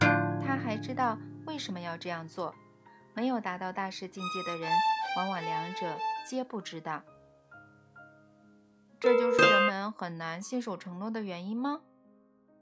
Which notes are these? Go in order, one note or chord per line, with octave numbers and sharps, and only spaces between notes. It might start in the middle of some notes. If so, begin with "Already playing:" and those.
A2 D3 F3 D4 F4 C5
D#6
A5
G5
A4
A5
A#4 B4
C5 F5 D#6 G6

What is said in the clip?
他还知道为什么要这样做。没有达到大师境界的人，往往两者皆不知道。这就是人们很难信守承诺的原因吗？